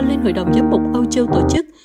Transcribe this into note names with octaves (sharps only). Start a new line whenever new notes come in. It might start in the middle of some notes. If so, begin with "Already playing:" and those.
Already playing: D#2 D#3
D#2 D#3
E2 C3 D#3